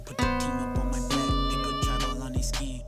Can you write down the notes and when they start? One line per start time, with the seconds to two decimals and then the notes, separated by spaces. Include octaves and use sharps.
0.19 B3 C5
1.11 C#3 D5